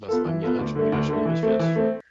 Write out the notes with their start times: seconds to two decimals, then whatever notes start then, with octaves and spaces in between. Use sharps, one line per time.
0.08 B3 F4 A4
0.25 E3
0.42 B3 F4 A4
0.59 D2
0.75 D3 A3
0.92 D2
1.08 D3 A3
1.25 E3
1.43 A3 C4
1.59 E3
1.76 A3 C4